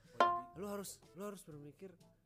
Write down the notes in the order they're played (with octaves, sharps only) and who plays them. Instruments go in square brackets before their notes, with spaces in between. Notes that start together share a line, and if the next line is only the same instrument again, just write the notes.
[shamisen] F4